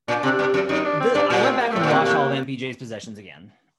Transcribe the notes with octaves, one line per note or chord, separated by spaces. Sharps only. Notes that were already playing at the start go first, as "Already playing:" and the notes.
A#2 D4
C3
G2
F#2
F#2 D#4
D4
C4
G2 D4
A#2
C4
A#3
A3
A2
A#2 C4
C3 A#3
A2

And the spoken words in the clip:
the, I went back and watched all of MPJ's possessions again,